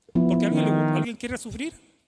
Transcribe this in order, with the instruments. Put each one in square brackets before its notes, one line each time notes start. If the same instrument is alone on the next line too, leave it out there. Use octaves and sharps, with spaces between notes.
[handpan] F3 B3 E4
[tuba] D#3